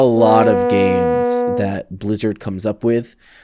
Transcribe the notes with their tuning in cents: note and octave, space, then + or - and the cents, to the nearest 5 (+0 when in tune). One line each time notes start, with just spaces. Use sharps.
B3 -20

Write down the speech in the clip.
lot of games that Blizzard comes up with